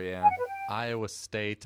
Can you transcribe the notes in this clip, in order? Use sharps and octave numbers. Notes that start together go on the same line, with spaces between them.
G#5
F#5
B4
G5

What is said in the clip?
Yeah, Iowa State.